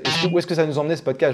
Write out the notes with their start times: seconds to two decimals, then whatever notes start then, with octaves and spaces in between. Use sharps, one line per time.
0.06 D#3
0.15 E3